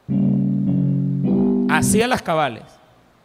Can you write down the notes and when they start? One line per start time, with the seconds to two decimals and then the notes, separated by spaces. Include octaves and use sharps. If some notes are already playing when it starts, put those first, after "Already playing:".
0.09 C#3 G3 A#3 C#4
0.67 C#3 F#3 C#4
1.24 G3 B3 E4 G4
1.82 B2 G3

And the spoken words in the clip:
así a las cabales,